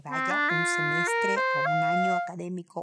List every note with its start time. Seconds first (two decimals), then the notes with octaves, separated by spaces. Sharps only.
0.11 C4
0.30 D4
0.49 F4
1.08 A#4
1.37 C5
1.66 F5